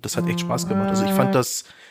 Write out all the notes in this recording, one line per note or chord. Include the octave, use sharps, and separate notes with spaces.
F3
G3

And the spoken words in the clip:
Das hat echt Spaß gemacht. Also ich fand das